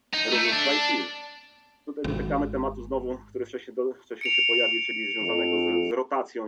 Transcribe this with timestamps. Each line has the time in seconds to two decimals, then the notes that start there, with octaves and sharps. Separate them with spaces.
0.13 D#4
0.32 A3
0.51 D4
2.04 G#1
4.21 C#7 D7 F7
5.21 F2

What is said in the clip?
również w IT. tutaj dotykamy tematu znowu, który wcześniej, do, wcześniej się pojawił, czyli związanego z, z rotacją